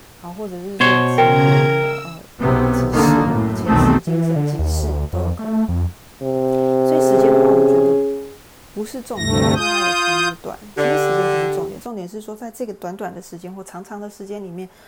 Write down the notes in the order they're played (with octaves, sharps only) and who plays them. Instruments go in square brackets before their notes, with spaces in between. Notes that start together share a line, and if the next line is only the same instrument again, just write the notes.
[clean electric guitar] B2 C5 C#5
[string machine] C#3 A#5 G#6 [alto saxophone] A#4 [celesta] G5
[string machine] E6
[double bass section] B1 C3 B3
D3 D#3 A#3
F#2 A2
B1 E2 B2 D#3 A3 C4
[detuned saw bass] E3
D3
D#2
D2
F2
A3
F2
[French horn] C3
[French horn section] C#4 G#4
[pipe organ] D2 G2 C3 A3 A#6
F4 D#6 G6
[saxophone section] D3 [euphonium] G4